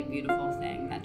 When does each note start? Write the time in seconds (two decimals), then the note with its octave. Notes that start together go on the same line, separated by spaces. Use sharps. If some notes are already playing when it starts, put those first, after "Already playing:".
Already playing: C4 D4 D5
0.29 F4 F5